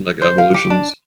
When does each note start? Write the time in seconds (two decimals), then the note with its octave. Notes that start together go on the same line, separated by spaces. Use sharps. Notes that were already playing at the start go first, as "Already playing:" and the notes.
0.22 C5
0.38 F5
0.54 G4
0.70 D4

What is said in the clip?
Mega Evolutions.